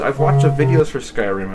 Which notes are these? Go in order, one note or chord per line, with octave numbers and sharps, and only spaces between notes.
C#3
C3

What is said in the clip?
I've watched the videos for Skyrim.